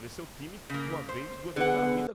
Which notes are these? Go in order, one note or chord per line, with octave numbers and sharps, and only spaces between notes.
C#3 A#3
C5
D3 B3 G#4 F#5